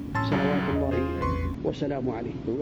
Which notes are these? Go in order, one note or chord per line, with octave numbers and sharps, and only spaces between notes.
A2 C#4 A5 C6 E6 A6
C2 F#2 F#3
E2 D#5
F4 G#4 C5
A1 E2 B4 C6 C#6